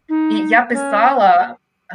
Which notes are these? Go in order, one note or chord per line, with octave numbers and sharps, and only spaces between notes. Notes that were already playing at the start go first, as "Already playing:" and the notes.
D#4
C#4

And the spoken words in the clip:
і я писала